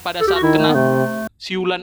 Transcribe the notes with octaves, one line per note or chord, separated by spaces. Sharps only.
A4
G4
F#4
D#3 E4
A3
B3
C3 A3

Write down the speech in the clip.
pada saat kena siulan